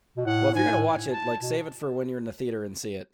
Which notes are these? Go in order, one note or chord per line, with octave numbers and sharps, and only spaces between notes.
B2
A2 F#5
G#2 G#5
A2
A5
B2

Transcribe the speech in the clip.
Well, if you're gonna watch it, like save it for when you're in the theater and see it.